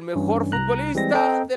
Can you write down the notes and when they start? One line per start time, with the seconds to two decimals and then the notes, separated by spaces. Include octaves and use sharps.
0.15 G2 E3 C#4
0.52 C2 A#5 F#6
0.94 E3 G3 G#3 C4 A#6
1.14 C4 A4 D#5 G5 A#5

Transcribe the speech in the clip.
mejor futbolista de